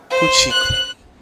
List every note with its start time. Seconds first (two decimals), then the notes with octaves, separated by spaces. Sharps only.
0.11 C5
0.52 F#6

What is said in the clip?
contigo,